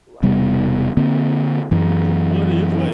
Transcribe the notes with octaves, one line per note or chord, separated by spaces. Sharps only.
E1 C3 G3 B3
D3 A#3 C4
F#2 E3